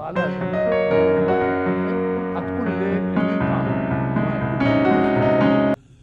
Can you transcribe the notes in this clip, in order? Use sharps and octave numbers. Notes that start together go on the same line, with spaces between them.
F#3 C5
F#3
D#5
A#3
C#5
F#2 A#4
F#3
F#4
F#2
F#3
A#3
A#3
F#2
F#3
F#3
G#3 C#4
C2
C3
C2
G#3
C2
C#4
C3 D#4
F#4
G#3
D#4
C3
D#4
G#3 C#4